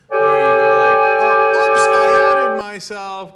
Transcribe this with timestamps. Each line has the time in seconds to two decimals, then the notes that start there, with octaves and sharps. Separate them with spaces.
0.12 G4 A4 C#5 D5 G5 G#5